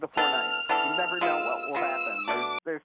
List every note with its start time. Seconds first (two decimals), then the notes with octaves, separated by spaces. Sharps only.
0.17 E3 B3 D4 A4 F6
0.69 E3 B3 D4 A4 F6
1.21 G#3 B3 F4 E6
1.75 G#3 B3 F4 E6
2.27 B2 A3 D4 D6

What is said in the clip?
the four nights. You never know what will happen. There's there's